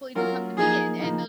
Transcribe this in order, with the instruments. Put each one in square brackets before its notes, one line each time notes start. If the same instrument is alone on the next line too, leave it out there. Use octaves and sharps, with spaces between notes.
[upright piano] F#3 C#4 F4 [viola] A#4
[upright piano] F3 A#3 D#4 [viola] G#4
[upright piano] C#3 F3 A#3 D#4